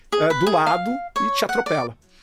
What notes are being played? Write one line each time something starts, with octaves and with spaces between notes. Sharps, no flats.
G#4
B4
G#4
F5
C#5
F#5
D5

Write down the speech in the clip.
uh, do lado e te atropela.